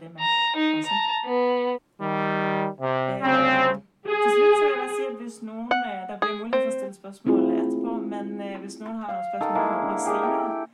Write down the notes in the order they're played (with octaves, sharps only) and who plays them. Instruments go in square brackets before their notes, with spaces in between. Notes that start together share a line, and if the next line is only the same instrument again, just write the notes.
[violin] A#5
D#4
A5 A#5
B3
[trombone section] D#3 G3
C3
[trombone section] D2 C#3 [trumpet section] C4
[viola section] G#4
[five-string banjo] F#5
G#4
C4
[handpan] A3 C4 E4 F4 G#4
[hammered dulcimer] F5
D#3 A4
G#3 A#3 E4
D3
G4 G#4 A#4 D#5
E4 A4 G5